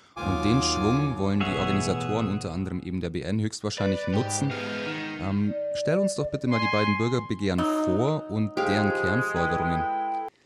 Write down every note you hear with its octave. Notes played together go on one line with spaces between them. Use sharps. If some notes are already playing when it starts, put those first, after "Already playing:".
D#2 F#3 F4 G#5 D6
A1 B2 G#4 C#5 E5 F#5
B4 D5
G#2 G4
G#3 B3 F6 G6
D#3
D5
G#5 C6
F#3 D#4
D#3 F3 G#3 G4 G#4 F5
E4 A4 B4 G5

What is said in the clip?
Und den Schwung wollen die Organisatoren, unter anderem eben der BN, höchstwahrscheinlich nutzen. Ähm, stell uns doch bitte mal die beiden Bürgerbegehren vor und deren Kernforderungen.